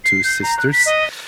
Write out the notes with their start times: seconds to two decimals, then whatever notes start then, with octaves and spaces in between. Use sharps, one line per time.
0.05 C7
0.24 G6
0.43 A#5
0.58 F#6
0.73 B6
0.86 D#5